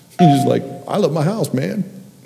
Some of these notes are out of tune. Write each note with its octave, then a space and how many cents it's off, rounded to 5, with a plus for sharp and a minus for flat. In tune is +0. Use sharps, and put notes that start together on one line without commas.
F5 +20